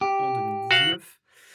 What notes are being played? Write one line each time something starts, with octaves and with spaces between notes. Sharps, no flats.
G4
F#4 F5 F#7